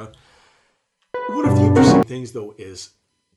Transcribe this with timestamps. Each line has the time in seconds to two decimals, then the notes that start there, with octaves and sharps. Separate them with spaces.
1.14 B4
1.44 G2 B2 D4
1.76 C#3 C4 F#4 A#4
1.87 C3 E3 F3 G3 A#3 C#4